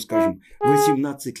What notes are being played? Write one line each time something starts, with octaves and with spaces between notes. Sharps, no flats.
E4
G#4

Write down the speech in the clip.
скажем, 18